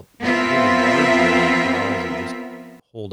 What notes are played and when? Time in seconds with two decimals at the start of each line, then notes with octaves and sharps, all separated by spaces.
0.20 F3 B3 C4 F4 A#4 E5